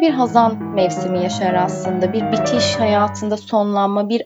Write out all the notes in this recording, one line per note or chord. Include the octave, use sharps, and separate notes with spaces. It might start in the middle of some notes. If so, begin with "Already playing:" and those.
Already playing: F#5
E3
G#2
G#2
E3
D#3 F5
F#3
G#2
G#2
D#3 E5
F#3
G#2 F#5
G#2
D#3 F5
F#3 E5
D5
G2 D5
G2